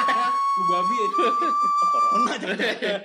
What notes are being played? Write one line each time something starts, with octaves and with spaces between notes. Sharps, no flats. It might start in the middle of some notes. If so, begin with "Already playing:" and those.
Already playing: C#6
D6